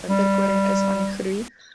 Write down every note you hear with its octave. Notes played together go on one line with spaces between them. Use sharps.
G3